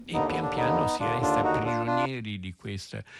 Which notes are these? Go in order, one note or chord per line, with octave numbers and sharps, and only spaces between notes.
D#2 D3 B3 D#4
B3
D4
B3 D#4
D#2 D3 D4 F4
D4 F4
D#4 F#4
D4 F4
D4 F4